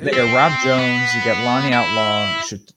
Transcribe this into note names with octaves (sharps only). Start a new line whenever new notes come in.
C4
B3
E4